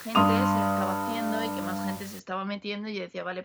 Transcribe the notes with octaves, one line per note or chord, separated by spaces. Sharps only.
G2 C6 D#6 F7